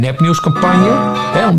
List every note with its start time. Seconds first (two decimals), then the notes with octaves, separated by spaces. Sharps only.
0.17 D#6
0.55 D3 G#3 B3 F#4 D6
0.78 B2
1.15 C5 G5 A5 D6
1.33 F4 G#4 G5 E6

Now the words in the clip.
nepnieuwscampagne... Hè, om